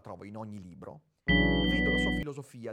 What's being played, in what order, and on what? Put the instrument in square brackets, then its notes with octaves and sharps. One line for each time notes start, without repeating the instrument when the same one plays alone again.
[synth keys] A#1 [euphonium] C#3 [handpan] E3 F#3 D4 [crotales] B6 G7
[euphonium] B3